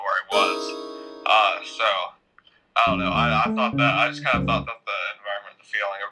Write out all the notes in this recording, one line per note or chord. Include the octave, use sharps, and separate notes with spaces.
C#4 D#4 E4 G#4 A#4
G1 F#2
D#2
A3
C#3
D3
C#2 F#2 C4